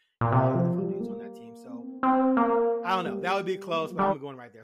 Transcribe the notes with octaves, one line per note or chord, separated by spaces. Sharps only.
A#2
C3
F3
G3
A#3
C4
A#3
C4
C4
A#3
G3
A#3
G3
F3
G3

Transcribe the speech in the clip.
you know, a lot of NFL dudes on that team. So I don't know. That would be close, but I'm going right there.